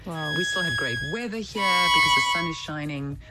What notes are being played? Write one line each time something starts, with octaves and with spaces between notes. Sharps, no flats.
G#6
B5 C#6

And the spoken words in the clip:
Wow. We still have great weather here because the sun is shining.